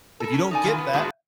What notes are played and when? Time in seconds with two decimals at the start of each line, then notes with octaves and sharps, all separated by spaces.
0.20 A4 A#4
0.34 C#4
0.51 D#4 D5 G#5
0.64 D#3 E3 F4
0.78 B3
0.93 A#2 G#3 D4 F4 F#4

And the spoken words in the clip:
If you don't get that,